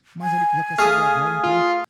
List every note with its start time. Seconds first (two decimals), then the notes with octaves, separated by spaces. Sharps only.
0.22 G#5
0.79 A3 G#4 F5 D#6
1.43 F4